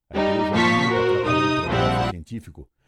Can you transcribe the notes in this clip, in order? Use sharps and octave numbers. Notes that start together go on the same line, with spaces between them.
G3 D#4
A#2 F3 F5 A5 C#6 B6
F#4 A#4 C5
C3 D#4 D#6
A#1 F3 G3 C4 E4 F#5